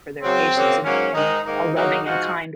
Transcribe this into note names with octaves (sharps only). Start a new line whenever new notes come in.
F#2 C#3 F#3 C4
F#2 C#3 F#3 A#3
G#2 F#3 A#3 C#4
G#2 D#3 G#3 D#4
G#2 D#3 A#3 D#4
F#2 C#3 F#3 A#3 D#4
G#2 F3 G#3 F#4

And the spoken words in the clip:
for their patients in, in a loving and kind